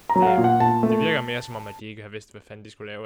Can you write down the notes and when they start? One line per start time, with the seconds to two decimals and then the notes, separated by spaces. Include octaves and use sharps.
0.09 A#5
0.16 F#3
0.22 F#5
0.27 F5
0.37 A#2
0.44 F#5
0.60 A#2 A5
0.83 A3